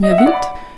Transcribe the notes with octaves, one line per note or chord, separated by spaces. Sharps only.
D#5
E5
F#5
D5
B5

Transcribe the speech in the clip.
mere vildt,